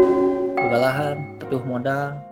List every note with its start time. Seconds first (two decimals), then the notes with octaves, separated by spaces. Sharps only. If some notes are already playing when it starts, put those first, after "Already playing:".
Already playing: C#4 F#4 C#5
0.57 G5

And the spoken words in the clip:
boga lahan, tapi uh modal,